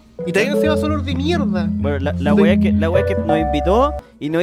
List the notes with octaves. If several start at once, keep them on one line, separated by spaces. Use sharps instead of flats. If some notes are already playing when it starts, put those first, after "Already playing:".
F3 B4
G#3
A4 C#5
F2
F2
F3
G#3
F2
F2
F3
G#3
F2
F2
B2 B4 D5
A3
D5 F#5
C#2
C#2